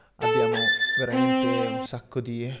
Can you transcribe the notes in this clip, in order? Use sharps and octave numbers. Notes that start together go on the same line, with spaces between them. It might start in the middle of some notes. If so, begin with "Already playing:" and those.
A4
A6
C4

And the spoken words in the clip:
abbiamo veramente un sacco di